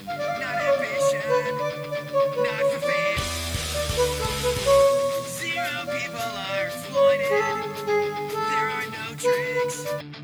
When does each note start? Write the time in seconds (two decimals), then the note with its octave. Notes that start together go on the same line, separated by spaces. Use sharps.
0.07 F5
0.17 D5
0.28 F5
0.52 F5
0.59 D5
0.66 C#5
0.73 D5
0.94 D5
0.98 C#5
1.28 B4
1.59 D5
1.90 D5
2.13 C#5
2.35 B4
2.59 C#5
2.81 D5
3.73 D5
3.96 B4
4.18 A4
4.42 B4
4.65 C#5
5.56 F5
5.86 D5
6.18 F5
6.48 D5
6.94 C#5
7.29 G#4
7.39 A4
7.86 G#4
8.32 A4
9.23 B4
9.53 B4
9.84 D5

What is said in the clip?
Not ambition Not for fame. Zero people are exploited. There are no tricks.